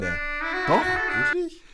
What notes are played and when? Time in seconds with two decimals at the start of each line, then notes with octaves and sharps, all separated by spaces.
0.02 D4
0.43 E4
0.54 F#4
0.66 E4
0.83 F#4
0.96 A4
1.10 D4